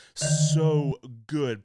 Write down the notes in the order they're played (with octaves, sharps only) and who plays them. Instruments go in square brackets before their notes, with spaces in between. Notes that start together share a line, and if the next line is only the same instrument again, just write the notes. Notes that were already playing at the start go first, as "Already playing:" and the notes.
[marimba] D3 D#3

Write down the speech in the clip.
So good.